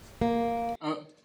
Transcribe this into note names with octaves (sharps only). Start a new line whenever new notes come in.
A#3